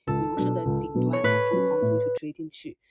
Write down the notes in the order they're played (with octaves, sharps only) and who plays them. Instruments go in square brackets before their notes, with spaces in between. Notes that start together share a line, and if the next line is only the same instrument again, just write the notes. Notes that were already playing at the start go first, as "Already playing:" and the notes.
[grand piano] C#2 [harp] A4
[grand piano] B2 F#3 B3 D4
C#2
B2 F#3 B3 D4
[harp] C#5
[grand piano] A2 [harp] B4
[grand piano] F#3 C#4
A2